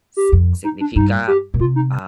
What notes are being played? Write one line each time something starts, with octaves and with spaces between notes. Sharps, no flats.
G4
F2
D#4
D4
G2 D#4
G4
A#2
C3 F4
D#4